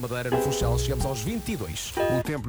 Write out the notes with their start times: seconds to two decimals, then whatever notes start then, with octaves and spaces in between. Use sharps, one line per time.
0.32 B3 C4 G4 G#4 E5
0.61 B1
1.00 E4 G5
1.97 F4 G4 D#5